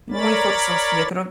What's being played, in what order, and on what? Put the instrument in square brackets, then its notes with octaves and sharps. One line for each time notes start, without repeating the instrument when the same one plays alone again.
[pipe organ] A#4 C#5 D5 B5 A6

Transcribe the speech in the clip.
muy forzoso. Yo creo